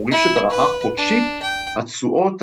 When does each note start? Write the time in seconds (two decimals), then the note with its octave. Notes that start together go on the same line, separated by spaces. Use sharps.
0.11 E4
0.50 B4
0.97 D4
1.42 G5